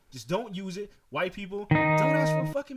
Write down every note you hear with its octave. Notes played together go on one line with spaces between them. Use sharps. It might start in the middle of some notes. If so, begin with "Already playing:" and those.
D#3 D#4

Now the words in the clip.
Just don't use it. White people, don't ask for a fucking